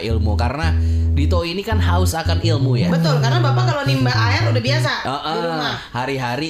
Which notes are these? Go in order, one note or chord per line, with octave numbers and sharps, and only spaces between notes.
E2
E2
F2
F2
A2
B2
F3
E3
D3
C3
B2
C3
B2
A2
G2
A2
B2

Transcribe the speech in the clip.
ilmu Karena Dito ini kan haus akan ilmu ya Betul, karena Bapak kalau nimba air udah biasa Eh, di eh, rumah. Hari-hari